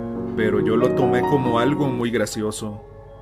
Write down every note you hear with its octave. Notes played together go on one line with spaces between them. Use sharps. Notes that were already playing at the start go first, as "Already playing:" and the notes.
Already playing: A#2 C#5
F#2
F#3
D#3
F#2 D#5
F#2 F#5
F#3 A#5
G#2 A#5
F#3